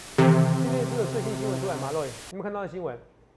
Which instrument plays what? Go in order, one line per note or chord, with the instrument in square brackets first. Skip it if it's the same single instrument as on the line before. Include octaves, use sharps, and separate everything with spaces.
[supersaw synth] C3 [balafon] D#3 E3